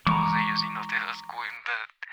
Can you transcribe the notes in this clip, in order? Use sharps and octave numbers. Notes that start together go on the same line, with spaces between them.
E3 G#3 A#5 C#6 D6